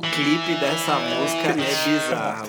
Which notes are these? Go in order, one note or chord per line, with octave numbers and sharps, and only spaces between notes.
E3
D#3